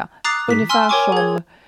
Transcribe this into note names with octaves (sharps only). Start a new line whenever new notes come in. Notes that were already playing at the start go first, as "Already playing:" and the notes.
A#5 D6 D#6 F#6 A6 C7
B6
G#5 C6 E6 F6
A#4 C#5 G5 G#5 C#6 D6
G#4 G#6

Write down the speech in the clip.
Mm. Ungefär som